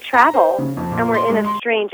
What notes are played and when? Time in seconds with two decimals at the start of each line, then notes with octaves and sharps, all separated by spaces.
0.14 A#5
0.34 C5
0.58 C#3
0.77 F2
0.92 A#2
1.14 C6
1.29 G#3
1.44 C6